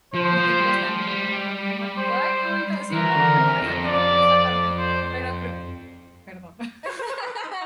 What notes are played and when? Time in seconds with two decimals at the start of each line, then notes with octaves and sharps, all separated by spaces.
0.14 F3 C5
0.37 F3
0.60 G3
0.83 F3
1.07 G3
1.99 C5
2.92 E3 A#4
3.16 D3
3.38 C3
3.62 F2
3.85 D5
4.78 C5